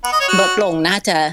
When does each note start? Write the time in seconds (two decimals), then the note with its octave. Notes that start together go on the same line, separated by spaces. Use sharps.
0.04 B3
0.12 D#5
0.20 C#5
0.28 F#4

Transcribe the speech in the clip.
ลดลงน่าจะ